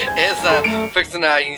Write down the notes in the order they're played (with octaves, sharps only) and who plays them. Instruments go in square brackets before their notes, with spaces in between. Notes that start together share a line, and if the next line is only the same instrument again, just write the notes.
[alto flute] G#5 [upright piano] G#6
[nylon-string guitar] F#2 G3 A4 [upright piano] C6
[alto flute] A3 [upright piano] C#7 D7 F7